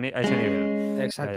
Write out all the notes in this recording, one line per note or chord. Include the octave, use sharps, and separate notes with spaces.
G#3 C#4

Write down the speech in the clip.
ese nivel. Exacto.